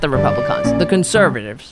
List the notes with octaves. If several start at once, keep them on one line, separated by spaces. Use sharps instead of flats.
G2 D3 G3 D5
A#1 A#2 A#3 C#4
C#3 G3